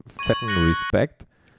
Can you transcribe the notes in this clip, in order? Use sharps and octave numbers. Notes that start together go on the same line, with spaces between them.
C#6 G#6 F#7
F#6 A#6 C#7 F#7